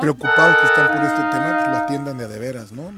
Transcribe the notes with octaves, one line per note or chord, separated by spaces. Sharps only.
A4 A#4 D#5 F#5 G#5 A5
D#4 F5